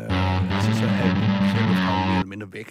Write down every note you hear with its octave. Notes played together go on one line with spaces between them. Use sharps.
F#2
G2
A2
A2
G2
F#2
G2
A2
G2
G2
A2
F#2